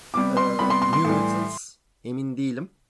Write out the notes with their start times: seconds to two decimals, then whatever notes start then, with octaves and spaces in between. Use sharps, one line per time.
0.14 C3 G3 B3 D6
0.37 C6
0.59 C3 G3 B3 B5
0.70 C6
0.82 C6
0.93 C6
1.05 A2 E3 G3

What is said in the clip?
E, New Mutants emin değilim.